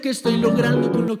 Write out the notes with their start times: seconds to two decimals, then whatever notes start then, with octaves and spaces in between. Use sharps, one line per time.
0.25 F3 A3 A#3 G4 A#5
0.42 E3 G3 C4 C#4 D5
0.58 D3 D#3 F#3
0.73 C#4 F4 F#4 G#4 A#4 B4
0.93 D#3 F3 A3 E4